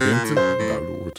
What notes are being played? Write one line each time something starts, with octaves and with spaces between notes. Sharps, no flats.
C3
A#2
A2
F#2 C5
A2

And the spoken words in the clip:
rente. Daardoor wordt